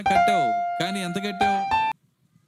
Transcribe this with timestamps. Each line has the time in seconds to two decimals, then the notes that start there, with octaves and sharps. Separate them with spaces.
0.06 G5
0.15 F5
1.41 G5
1.71 A5